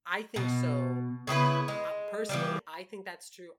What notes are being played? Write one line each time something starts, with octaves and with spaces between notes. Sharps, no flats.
B2
C#3 B3 E4 B4
G#3
E3 F3 G3